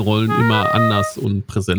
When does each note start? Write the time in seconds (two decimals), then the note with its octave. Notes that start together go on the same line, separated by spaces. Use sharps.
0.29 G#4
0.41 A#4
0.52 B4
0.62 D#5
0.77 D#5
0.92 D#5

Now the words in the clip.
Rollen immer anders und präsent.